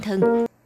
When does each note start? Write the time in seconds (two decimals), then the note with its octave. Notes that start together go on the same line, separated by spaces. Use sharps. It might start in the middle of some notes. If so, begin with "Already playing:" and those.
0.22 A#3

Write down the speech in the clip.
thân.